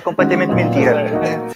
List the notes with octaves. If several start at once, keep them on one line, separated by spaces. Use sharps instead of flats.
D#3 G#3 C#4 F#4
A#2 F#3 B3 D#4
A3 D4 G4
A#3 D#4 F#4